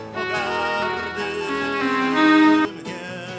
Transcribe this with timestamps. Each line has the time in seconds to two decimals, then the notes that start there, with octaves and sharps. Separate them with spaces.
0.15 F#4
0.49 A#4
0.83 F#4
1.48 C#4
1.81 C4
2.15 D#4